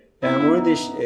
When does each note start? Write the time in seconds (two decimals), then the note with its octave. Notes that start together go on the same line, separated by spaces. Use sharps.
0.23 B3 E4
0.40 B3
0.57 D#4
0.74 B3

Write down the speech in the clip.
در موردش